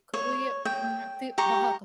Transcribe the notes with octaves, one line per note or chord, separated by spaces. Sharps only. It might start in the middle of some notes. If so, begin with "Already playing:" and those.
C#5
G5
G4 A#5 C#6